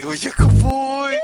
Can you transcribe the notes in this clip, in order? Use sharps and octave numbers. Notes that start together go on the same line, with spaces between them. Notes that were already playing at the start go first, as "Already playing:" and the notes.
A#1 G#2 D#3